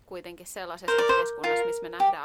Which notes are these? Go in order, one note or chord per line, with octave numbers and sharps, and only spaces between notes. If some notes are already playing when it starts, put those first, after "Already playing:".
A#4 C5
D5
C5
F4 A#4
G4